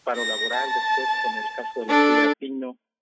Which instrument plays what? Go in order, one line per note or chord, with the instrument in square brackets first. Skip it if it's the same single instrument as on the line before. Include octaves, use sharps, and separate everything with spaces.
[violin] A#6
A5
D4 A4